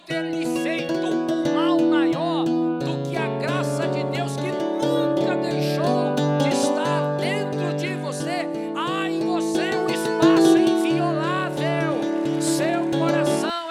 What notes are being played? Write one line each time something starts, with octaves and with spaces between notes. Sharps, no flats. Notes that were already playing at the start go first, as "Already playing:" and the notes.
E3 F#5
E5
B3
C#5
E3 C#5
E4
F#4
B3 E4
E4
E3 D4
B3
E3
B3
C#3
F#3 A3
C#3 D4
F#3 A3
C#3 C#4
D4
F#3 A3
E4
C#3 D4
F#3 A3
D3
G3 B3
D3 D4
C#4
G3 B3
D4
D3 D4
G3 B3
D3
G3 B3
E3 D4
A3
E3
A3
E3 F#4
A4
A3 B4
A4
E3 E4
G4
F#4
A3
F#4
D3
F#3 A3
D3 D4
E4
F#3 A3
D4
D3 D4
E4
F#3 A3
D3 C#4
D4
F#3 A3 C#4